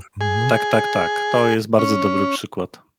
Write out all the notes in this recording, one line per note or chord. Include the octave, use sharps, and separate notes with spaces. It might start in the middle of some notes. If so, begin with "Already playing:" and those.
G#4
C#4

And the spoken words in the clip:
Mhm. Tak, tak, tak. To jest bardzo dobry przykład.